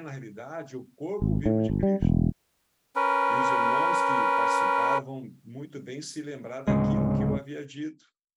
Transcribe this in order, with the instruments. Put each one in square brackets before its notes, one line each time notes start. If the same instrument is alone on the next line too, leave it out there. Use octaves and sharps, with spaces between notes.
[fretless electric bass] G#1
A2
G1
G3
E1
[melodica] C#4 A#4 B4
[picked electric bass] D1 G#1 C#3 G#3